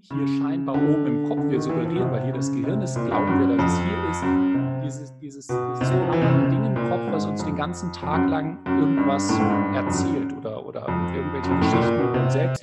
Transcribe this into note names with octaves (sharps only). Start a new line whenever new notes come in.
C#3
D3
D3
D#3
E3
F3
B2
C3
C#3
C3
A#2
G2
F#2
F2
F#2
C3
B2
C3
F#3
F3
E3
C3
C#3
C3
A#2
G#2
F2
F2
F#2
F#2
G2
A2
G#2
G2
F2
F#2
F2
F#2
F2
A2
A#2
A#2
B2
C3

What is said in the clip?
hier scheinbar oben im Kopf. Wir suggerieren, weil hier das Gehirn ist, glauben wir, dass es hier ist. Dieses, dieses, dieses plappernde Ding im Kopf, was uns den ganzen Tag lang irgendwas erzählt oder, oder irgendwelche Geschichten über uns selbst